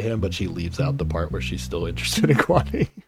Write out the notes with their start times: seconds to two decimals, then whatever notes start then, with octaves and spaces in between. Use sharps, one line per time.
0.18 F2
0.39 E1
0.79 C#3
1.00 D#2
1.30 B1
1.81 A#1
2.17 A3
2.52 C#2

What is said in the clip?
him, but she leaves out the part where she's still interested in Guani.